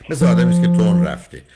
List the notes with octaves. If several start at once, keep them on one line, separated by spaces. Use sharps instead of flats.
F3